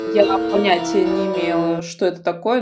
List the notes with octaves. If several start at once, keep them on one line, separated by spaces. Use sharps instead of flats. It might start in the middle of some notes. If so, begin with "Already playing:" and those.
Already playing: A2
A#3
A#3
E3
G3
E3